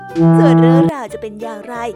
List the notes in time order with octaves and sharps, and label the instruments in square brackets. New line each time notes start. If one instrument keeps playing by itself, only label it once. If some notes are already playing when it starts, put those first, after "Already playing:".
[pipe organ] E3